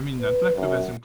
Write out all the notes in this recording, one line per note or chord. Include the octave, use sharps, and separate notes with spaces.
B4
F#2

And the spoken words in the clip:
mindent lekövezünk,